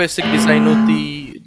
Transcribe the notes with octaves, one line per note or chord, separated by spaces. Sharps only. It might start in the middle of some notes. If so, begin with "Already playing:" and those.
A3 G4 D5 F5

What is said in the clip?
jestli k designu, tý,